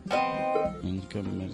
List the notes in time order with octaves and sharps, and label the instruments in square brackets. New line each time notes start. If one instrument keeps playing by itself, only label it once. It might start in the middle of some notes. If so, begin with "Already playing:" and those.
[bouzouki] B3 C4 D#5
[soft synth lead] A4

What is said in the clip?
ونكمل